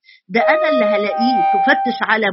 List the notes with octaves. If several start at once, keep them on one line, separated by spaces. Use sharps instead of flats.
D#5
G5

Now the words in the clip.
ده أنا اللي هلاقيه تفتش على